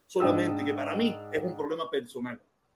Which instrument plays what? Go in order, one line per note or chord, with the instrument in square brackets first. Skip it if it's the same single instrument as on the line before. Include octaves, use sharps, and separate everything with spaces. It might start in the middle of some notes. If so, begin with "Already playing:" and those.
[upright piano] G#2 D4 G5 D#6 E6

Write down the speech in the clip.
Solamente que para mí es un problema personal.